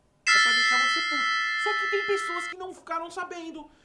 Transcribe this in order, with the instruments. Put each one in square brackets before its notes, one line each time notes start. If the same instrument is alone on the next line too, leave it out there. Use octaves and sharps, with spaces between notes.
[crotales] E6 F6 A6 B6 C7 E7